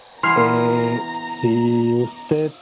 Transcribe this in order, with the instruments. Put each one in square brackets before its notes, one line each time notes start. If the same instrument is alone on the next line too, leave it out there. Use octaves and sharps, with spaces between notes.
[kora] E3 B3 [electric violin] A#5 [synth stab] C6 F6 C7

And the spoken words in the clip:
eh, si usted